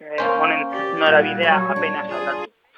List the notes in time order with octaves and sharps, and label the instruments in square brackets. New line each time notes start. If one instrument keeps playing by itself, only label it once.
[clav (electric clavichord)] A#3 C#4 C5
[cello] G4 [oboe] D5
[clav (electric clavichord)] A#2 [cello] G3 [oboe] F#5
[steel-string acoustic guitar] F#3 [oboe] C#5
[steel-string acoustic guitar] D4
[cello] F4 G#4